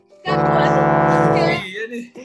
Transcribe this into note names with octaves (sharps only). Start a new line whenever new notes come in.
D2 D3 E3